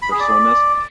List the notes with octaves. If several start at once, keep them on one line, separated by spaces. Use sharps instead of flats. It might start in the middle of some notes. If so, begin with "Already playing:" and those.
B5
G#4
D5